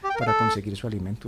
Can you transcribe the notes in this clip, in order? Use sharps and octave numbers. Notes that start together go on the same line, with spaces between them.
G4
G5
A#4
F5
A4